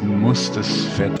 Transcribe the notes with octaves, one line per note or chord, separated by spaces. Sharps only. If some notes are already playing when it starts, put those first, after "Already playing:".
Already playing: B2 F#3 C#4 A4
B4
D#2 D#3 G#3 C#4 E4 C#5